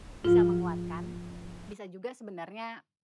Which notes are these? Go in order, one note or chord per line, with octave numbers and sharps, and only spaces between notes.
G#2 F3 F4